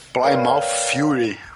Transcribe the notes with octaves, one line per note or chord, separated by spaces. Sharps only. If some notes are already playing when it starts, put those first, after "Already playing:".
A#4 B4 C#5 D5 F5 G5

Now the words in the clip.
Plymouth Fury.